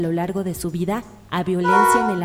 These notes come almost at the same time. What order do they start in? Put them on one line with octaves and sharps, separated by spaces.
B4 A#4 F#4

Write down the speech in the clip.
lo largo de su vida a violencia en el